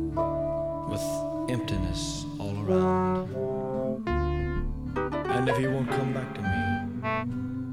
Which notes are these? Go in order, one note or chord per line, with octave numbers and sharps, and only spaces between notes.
E4 D5 D#5
F#3
C3
F4
D#4 G4 B4
D4 E4 D5
F#4 G4
A#4 C#5 E5 B5
D5
A#2 C#3 G4
G5
A3